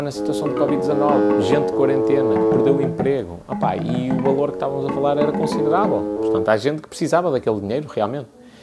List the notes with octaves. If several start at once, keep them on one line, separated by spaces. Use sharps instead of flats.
G#2
B2 C#4
D#4
F#2 A3 C#4
G#2
G#2 A3 C#4
A3 C#4
F#2
A3 C#4
A2
F#3 A3
D#3 F#3
E3
E3
D#3 F#3
G#3
D#3 F#3
E3
E3
D#3 F#3
E3 G#3
B3
F#2 F#3 A3
F#2
F#2
E2 A3 C#4
E2
F#2
A3 C#4
F#2 G#3
A3
A2 G#3 B3
G#2
F#3 A3
G#2
A2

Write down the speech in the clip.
na situação de Covid-19, gente de quarentena, que perdeu o emprego, Epá, e o valor que estávamos a falar era considerável. Portanto, há gente que precisava daquele dinheiro, realmente.